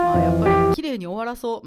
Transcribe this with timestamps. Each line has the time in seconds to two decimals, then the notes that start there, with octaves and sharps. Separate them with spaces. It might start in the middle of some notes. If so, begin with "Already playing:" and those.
Already playing: F4
0.14 F2 E3
0.46 G4